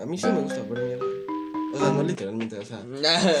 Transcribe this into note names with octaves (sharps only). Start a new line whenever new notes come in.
G3 C4 C5
C5
B4
G4
D#4
D#4
D3 G3 B3 D4 G4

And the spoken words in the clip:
A mí sí Ve- me gusta ver mierda. O sea, no literalmente, o sea...